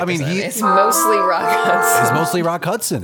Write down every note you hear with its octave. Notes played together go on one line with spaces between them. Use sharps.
G3 D4 A#4 C5 G5 D#6
E4 C5 D6
A#3 F4 G4 A4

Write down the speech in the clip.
I mean, 70%. he- It's mostly Rock Hudson. It's mostly Rock Hudson.